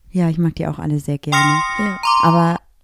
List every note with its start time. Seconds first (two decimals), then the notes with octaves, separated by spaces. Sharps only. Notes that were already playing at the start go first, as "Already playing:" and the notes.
1.32 G5 C6 D#6 F6 A#6 C#7
2.03 A#5 C6 D6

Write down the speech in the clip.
Ja, ich mag die auch alle sehr gerne. Ja. Aber